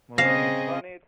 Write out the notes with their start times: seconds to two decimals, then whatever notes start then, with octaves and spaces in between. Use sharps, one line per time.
0.18 C#3 C4 G#4 D#5 F5 A#6 E7